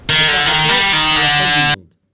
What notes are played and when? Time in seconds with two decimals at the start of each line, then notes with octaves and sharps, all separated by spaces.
0.09 D#3
0.28 D3
0.46 D#3
0.69 G3
0.93 D#3
1.16 D3